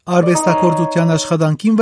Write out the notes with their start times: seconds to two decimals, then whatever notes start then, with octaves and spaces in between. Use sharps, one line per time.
0.23 D5
0.34 D#4
0.46 C#5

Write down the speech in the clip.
արվեստագործության աշխատանքին